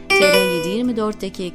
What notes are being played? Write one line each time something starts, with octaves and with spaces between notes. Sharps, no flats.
G4
D4
B4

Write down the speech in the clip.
TR724'deki